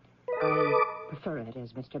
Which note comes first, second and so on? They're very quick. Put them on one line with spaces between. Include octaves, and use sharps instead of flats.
B4 D#5 A4 D6